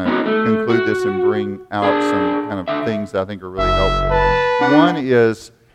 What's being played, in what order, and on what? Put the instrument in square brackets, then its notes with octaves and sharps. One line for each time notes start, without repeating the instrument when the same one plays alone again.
[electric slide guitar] B3 C#4 D#4 F#4
A3
F#4
D4 G#4
D3 E5
[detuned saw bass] F#1 [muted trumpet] E5
[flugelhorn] B4 [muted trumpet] A5
[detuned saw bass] D4 [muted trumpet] F#5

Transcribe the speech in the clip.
of conclude this and bring out some kind of things that I think are really helpful. One is